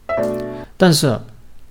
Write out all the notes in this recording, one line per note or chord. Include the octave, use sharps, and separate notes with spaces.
E5
B2 A3 D4 D5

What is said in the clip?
但是